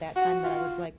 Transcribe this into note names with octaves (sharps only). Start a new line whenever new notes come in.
F#4
F4